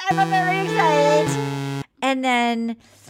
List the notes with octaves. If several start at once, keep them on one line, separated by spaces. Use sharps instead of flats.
E3
A4
C#3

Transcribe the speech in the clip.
I'm very excited. And then